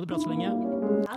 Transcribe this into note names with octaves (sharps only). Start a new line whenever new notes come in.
E4
A#3
G3
C#4
G#3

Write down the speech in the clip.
det bra så lenge. Ha